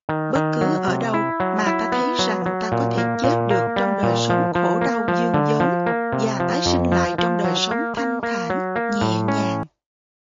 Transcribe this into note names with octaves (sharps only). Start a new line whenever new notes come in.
D#3
D#3
F#3
C3
E4
F#3
E4
B3
F#3
F#3
A#2
A#3
A#2
A#3
G3
A#2
F3
F3
A#3
F3
D3
F3
A#3
C3
F3
F2
F3
F3
F#3
A#3
A#3
A#3
F#3
A#3
A2
C#4